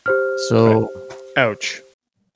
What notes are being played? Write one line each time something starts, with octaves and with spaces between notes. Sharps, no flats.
G4 C5 F6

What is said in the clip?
So, ouch.